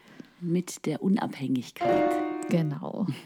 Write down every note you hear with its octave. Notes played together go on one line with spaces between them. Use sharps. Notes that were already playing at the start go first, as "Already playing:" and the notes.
D#4 F4 F#4 D5 F5